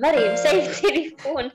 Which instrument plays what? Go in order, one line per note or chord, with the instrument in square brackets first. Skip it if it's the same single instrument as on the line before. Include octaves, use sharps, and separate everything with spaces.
[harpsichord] F3 A#3 [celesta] D5 [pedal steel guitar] F5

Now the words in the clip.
مريم سيف التليفون.